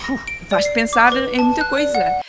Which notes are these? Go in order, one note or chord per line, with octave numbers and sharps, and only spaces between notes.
A#6
D7
D5
C7
D6
B4
A5
F#6
D5
F#5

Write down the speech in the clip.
faz-te pensar em muita coisa.